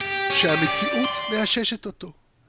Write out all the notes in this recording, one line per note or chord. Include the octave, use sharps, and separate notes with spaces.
G4
C#4
G4
D5
C6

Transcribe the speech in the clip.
שהמציאות מאששת אותו.